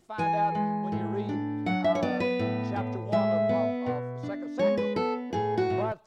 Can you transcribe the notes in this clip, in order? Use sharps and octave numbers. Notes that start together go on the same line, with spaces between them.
E3 G#5
G#3
A2
D4
F#3 F#5
E5
C#5
B3 D5
B4
A2
A2
G#3 E5
B3
B2
D4
G#3 C#5
B4
B3 A4
A2 G#4
F#4
A2